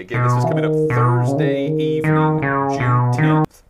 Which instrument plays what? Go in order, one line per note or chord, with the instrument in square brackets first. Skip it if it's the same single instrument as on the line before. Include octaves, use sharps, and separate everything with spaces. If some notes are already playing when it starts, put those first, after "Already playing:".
[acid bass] B2
E3
D#3
B2
C#3
D#3
C#3
D#3
D#3
C#3
B2
D#3